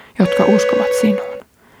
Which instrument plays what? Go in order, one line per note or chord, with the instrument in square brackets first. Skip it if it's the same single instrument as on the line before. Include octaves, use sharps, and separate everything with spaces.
[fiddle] B4 C#5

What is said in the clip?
jotka uskovat sinuun.